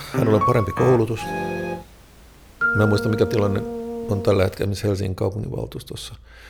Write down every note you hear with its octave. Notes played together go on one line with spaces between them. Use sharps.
C3
C#6
G#1
D2 G2 F3 G#5
A#3 F6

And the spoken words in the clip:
hänellä on parempi koulutus. Mä en muista, mikä tilanne on tällä hetkellä missä Helsingin kaupunginvaltuustossa.